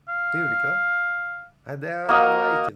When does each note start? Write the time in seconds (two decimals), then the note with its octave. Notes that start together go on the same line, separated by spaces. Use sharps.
0.09 F5
2.09 A#3 F#4 A#4 D#5